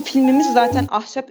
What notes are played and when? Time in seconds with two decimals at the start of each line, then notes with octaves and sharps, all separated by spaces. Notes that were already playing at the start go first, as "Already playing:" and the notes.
0.24 G#5
0.43 E4
0.57 B4
0.72 G2 C#4